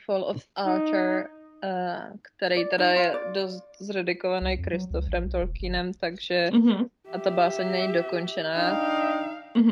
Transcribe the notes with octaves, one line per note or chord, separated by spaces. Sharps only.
D#4
D5
D#4
F4
D5
C2
F2
F#3
C#2
A1
B1
E1
G1
G4 E5
D4 D#4 D#5 F5 G5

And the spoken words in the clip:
Fall of Arthur, uh, který teda je dost zredikovaný Christopherem Tolkienem, takže mhm, a ta báseň není dokončená, mhm.